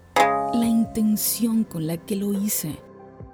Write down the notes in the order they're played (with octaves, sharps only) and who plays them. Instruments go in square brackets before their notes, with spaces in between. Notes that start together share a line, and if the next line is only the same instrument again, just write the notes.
[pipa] C#3 G#3